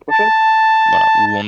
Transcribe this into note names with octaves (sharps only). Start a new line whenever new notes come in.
A5